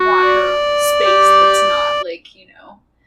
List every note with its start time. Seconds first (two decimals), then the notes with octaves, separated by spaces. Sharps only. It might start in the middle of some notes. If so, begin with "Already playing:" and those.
Already playing: F#4
0.22 D5
1.05 G4